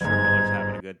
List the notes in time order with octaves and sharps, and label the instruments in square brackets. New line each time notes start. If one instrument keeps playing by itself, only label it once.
[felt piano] G1 G#2 [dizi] G#6